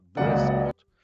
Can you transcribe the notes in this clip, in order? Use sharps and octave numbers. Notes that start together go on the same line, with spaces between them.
C#2 C#3 F#3 A#3 D5 F#5
D5 F#5